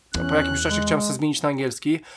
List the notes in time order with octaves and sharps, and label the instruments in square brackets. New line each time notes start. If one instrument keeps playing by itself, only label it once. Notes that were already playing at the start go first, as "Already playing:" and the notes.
[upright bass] E2 [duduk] C#4 [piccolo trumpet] F#6
[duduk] G#3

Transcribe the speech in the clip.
po jakimś czasie chciałem sobie zmienić na angielski,